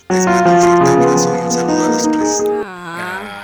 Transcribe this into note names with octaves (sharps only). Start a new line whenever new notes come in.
F#3
F4
F3
F4
C#3
B3
F3
F3
B3
D#4
A#3
D#4
G#4
G#4